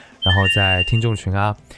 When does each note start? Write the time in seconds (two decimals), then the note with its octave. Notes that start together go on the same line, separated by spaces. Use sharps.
0.22 G7
0.30 A6
0.37 A#6
0.44 F7